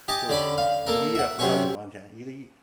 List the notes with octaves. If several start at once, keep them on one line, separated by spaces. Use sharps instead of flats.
G4 D#5 G#5 A5
D3 C#4 D5 B5
F5
A#3 A4 A#4
E5 F#5
C3 F#3 C4 C#4 G#5 C#6